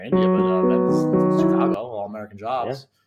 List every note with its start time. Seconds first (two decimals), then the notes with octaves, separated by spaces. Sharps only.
0.12 F#3
0.38 F#3
0.63 B3
0.88 D#3
1.13 F#3
1.39 E4